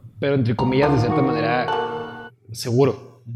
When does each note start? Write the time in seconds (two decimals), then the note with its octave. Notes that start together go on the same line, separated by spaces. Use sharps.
0.59 C#2 A#5
0.83 D#3 D4 F4
1.08 D#3 F#4 C#6
1.68 A#3 A4 F#6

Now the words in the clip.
pero entre comillas, de cierta manera, seguro.